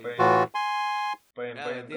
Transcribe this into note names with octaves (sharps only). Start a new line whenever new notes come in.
A2 E3 F4 F#4
G#5 C6